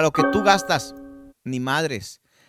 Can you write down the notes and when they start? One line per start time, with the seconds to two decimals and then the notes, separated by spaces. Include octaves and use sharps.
0.15 D#6
0.19 C#4 G#4 C#5 C#6